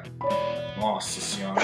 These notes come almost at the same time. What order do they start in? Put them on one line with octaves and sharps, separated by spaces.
B5 C#5 D5